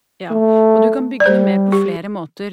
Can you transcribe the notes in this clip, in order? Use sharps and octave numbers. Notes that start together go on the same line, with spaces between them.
A3
D5
G3 C5
G4